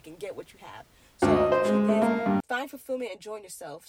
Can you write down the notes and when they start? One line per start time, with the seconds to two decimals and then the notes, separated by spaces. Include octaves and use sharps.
1.22 D2
1.35 D#5
1.52 C5
1.65 G#3
1.89 A3
2.02 A#3
2.26 G2